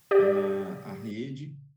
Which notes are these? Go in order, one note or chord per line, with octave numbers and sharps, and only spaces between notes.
G4 D5